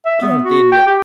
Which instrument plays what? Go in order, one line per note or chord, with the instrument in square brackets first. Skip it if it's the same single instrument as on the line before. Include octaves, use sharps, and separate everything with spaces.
[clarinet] E5
B3
F#4
G5
G4